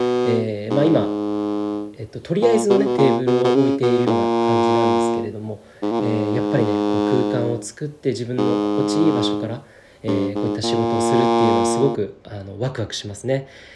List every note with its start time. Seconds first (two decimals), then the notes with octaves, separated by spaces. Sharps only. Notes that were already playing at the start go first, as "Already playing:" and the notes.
Already playing: B2
0.70 G#2
2.42 A#2
2.70 B2
2.78 C#3
2.86 B2
2.98 A#2
3.27 B2
3.44 B2
3.55 C#3
3.82 B2
4.06 G#2
4.11 A#2
5.82 G#2
5.91 A#2
6.00 G#2
8.38 G#2
10.07 G2
10.35 G#2
10.63 A#2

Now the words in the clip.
えまあ今、えっと、とりあえずのねテーブルを置いているような感じなんですけれども、えー、やっぱりねこう空間を作って自分の心地いい場所から、えー、こういった仕事をするっていうのはすごくあのワクワクしますね。